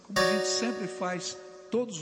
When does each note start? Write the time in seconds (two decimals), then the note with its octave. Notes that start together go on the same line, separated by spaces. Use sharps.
0.16 D#4 F#4 C#5 D5